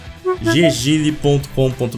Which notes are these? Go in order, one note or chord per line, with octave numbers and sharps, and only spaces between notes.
F#4
E4
E5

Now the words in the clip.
ggile.com.br